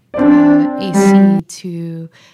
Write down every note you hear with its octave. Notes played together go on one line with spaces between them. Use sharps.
D5
C4 D4 C5
G3